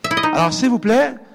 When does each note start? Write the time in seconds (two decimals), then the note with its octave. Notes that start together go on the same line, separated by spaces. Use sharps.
0.04 E5
0.11 E4
0.17 D#5
0.23 D#4